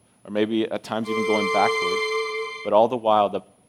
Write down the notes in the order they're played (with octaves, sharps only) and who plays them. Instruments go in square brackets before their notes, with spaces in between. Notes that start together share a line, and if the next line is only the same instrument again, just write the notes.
[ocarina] A4 [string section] C6 D6 C7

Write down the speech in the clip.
or maybe at times even going backward, but all the while, the,